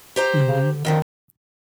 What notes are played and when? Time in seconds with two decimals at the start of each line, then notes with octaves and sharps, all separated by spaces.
0.16 G4 C5 A#5
0.48 C#3
0.66 D3
0.85 F2 D3 D#3 F3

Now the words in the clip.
Mhm.